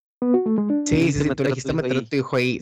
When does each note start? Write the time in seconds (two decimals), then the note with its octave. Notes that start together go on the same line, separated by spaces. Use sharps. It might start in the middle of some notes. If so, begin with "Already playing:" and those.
0.22 B3
0.34 F#4
0.46 A3
0.58 G#3
0.70 D4